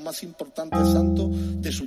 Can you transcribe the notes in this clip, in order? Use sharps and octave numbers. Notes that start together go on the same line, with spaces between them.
E2 F3 G3 E4 C5 D#6